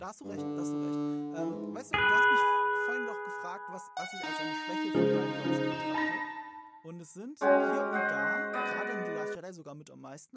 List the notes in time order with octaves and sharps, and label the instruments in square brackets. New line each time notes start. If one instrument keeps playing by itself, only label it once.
[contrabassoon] G2
D3
E3
G#2
[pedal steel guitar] G#4 B4
[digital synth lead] F#5
D#4
[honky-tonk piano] C#3 F3 G#3
C#3 F3
E7
A5 B5 A#6
[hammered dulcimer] G#3 C#4 F#4 G4
C5 D#5 F#5
B3 D5 D#5